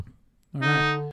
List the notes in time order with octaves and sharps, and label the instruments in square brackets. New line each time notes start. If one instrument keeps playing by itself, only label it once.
[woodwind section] D3 [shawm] D#4